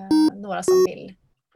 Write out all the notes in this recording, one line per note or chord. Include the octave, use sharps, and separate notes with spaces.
D#4
F#4